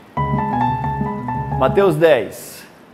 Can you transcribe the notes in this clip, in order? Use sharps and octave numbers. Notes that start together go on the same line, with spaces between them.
C#2 B5
G#3
A5
B2 G#5
A5
C#2
C#2 A5
G#3
B5
B2
A5
C#2
C#2 G#5
G#3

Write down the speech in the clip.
Mateus 10,